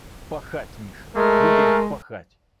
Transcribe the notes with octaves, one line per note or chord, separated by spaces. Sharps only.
G#3 A3 A#4